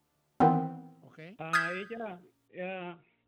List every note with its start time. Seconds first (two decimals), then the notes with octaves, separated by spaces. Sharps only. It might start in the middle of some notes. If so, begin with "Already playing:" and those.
0.40 D#3 E3 B3 C4
1.53 D#6 F6 G6 G#6 B6